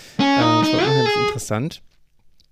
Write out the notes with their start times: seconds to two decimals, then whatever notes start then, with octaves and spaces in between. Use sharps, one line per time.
0.20 C#4
0.41 D#4
0.63 D#4
0.85 A4
1.06 G#4